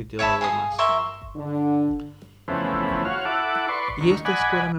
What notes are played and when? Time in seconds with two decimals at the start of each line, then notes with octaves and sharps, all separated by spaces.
0.19 C#5 E5 A5 B5
0.41 G#4 F5 D#6
0.78 A#4 E5 C6 C#6
1.35 D3
2.48 F2 C#3 E3 A3 B3 C4
3.05 F#4 C#5 F5
3.25 E4 A4 F#5 D6
3.68 B4 D5 C6 C#6
4.01 D2 D#3 C#6
4.25 D5 D#5 F#5 G#5 B5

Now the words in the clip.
y todo lo demás. Y esta escuela me